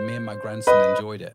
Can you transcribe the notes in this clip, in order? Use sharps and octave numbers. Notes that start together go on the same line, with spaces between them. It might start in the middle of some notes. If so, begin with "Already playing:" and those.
Already playing: C5
B4 D#5